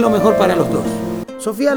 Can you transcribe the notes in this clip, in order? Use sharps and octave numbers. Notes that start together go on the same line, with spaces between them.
A2 D5 F5
A2 D5
C5 E5
F3
F3
A2
A2
F3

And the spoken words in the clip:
lo mejor para los dos. Sofía